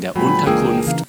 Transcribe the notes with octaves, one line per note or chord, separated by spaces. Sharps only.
A#2 F3 F#3 G#3 B4 G5 G#5 B5
C#2 E3 F3 A#3 D4 G#4 G5 E6
C#3 E3 A#4 F5